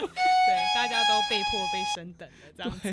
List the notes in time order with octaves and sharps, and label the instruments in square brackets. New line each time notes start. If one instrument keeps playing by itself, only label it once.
[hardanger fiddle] F#5
G#5
G#5
G#5